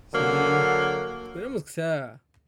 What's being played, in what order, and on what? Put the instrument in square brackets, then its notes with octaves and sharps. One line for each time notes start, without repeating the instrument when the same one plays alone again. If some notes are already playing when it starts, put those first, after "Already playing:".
[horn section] D3 F#3 A#3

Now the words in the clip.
Sí. Esperemos que sea